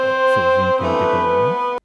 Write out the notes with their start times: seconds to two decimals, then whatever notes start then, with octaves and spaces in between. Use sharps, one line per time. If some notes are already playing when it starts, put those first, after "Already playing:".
Already playing: C4 C5
0.79 G2 E3 A3 B3 C4 B4